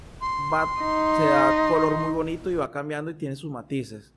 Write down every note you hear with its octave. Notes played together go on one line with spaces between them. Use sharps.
C6
D#4